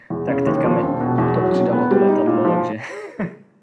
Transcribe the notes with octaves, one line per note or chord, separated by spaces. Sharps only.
E2
C#3
D#2
F3
E1
B2
E2
F#3
E1
B3
G3
D#4
A#2
F3